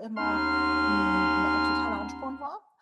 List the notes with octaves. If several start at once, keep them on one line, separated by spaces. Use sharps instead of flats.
D#2 B3 C#4 D#4 C6 F6